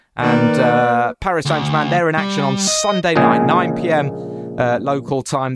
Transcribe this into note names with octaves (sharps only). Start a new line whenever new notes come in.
D#3 A#3 B4 D5
D2
G3
D#5
A#1 A#2 C#3 G#3 G#4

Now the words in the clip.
And uh, Paris Saint Germain, they're in action on Sunday night, 9 p.m. Uh, local time.